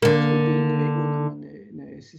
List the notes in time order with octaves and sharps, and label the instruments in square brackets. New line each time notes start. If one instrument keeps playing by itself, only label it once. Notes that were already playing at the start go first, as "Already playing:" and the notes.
[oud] D3 A#3